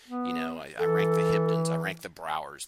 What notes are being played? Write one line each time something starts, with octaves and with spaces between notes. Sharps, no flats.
B3
E3 A4